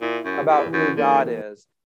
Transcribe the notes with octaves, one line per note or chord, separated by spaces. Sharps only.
A#2 E4
F#2
G4
E2
E3
F#2
D3 A#3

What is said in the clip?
about who God is.